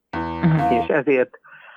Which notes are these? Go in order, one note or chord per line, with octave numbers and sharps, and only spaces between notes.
E2
E2 F5